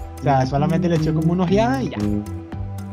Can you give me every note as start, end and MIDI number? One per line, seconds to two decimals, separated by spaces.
0.22 0.46 48
0.58 0.87 54
0.96 1.29 51
1.51 1.86 48
1.96 2.19 44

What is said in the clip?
O sea, solamente le eché como una ojeada y ya.